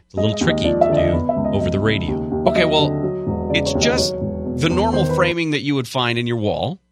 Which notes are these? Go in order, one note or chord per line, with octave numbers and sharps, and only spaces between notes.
G#3 D#5
D#5
D#2
D#5
F3 D5
E5
D3 D5
D#5
B3
E5
C#2
D#5
F#3 D#5
C#3
D#2
D#2
E5
F#3 D#5
D3
F#3
E1
C#3 D5
C#5
D#2
D#5
F#3 C#5
E1
B2
E2
D#3 C5
B4